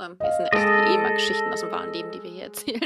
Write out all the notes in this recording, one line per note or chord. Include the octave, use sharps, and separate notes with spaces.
D#5 F5
G#3 A4 D#5 D7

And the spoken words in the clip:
Ähm, wir sind echt eh immer Geschichten aus dem wahren Leben, die wir hier erzählen,